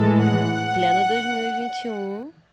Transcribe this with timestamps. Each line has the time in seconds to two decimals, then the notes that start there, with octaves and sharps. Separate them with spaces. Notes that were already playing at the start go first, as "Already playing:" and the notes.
Already playing: A2 E3 G#3 A4
0.24 F#5